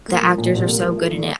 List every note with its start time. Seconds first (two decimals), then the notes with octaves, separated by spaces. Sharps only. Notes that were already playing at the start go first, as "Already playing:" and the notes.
0.08 A#3
0.23 F3
0.38 A#2
0.53 C2
0.68 A#3
0.83 F3
0.97 A3
1.12 D3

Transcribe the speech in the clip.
The actors are so good in it.